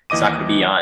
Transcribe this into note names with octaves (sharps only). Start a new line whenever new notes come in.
D#2 E3 D#5 D6 D#7